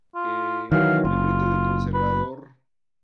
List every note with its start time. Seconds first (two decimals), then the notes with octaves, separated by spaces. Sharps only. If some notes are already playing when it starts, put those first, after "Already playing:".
0.15 F4
0.72 D#3 E3 F#3 F5
1.05 F#1 F4
1.94 B4